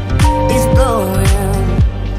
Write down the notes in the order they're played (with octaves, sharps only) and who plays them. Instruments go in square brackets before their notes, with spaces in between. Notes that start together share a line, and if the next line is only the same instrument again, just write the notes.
[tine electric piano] D4 A#5 [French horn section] C5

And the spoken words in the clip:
it's blowing.